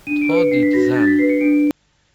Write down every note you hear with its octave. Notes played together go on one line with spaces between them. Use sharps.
D4 D#7
D7
B4
C#7
D4 C7
B6
F#4 A#6
A#6
D4 A6
B6
B4 C7
C#7
D4 D7